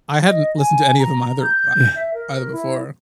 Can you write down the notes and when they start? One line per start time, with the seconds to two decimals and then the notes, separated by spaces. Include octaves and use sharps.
0.26 D#5
0.58 G#5
0.99 A#5
1.20 A#5
1.43 G6
1.95 E5
2.14 A#4
2.52 E4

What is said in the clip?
i hadn't listened to any of them either Yeah. either before